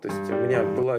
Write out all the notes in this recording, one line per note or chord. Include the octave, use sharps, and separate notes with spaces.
G2
G3
G2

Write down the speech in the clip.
то есть у меня была